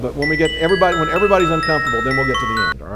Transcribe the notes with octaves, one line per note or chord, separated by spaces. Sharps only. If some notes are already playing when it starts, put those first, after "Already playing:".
B6
F#7
G#6
E6
E7
E6
A#6
E6
B6
C#6
F#6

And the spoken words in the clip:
But when we get everybody, when everybody's uncomfortable, then we'll get to the end, all